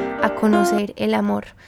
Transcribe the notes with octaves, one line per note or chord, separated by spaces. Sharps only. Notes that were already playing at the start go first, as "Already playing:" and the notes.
Already playing: C2 C3 G3 A#3 G4
D4
F4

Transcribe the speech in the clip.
a conocer el amor,